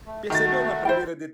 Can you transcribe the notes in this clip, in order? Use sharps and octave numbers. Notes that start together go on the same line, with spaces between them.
A3
D#3 A3 F#4 A6
E4 C5 G5